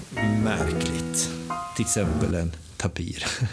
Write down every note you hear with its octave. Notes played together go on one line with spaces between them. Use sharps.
B1 A#5 A#6 C#7 F7
F1 A2
E3 F#4 G#4 F6
E3 B3
F5 C6 D#6
D1 D#2 A2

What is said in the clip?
märkligt, till exempel en tapir,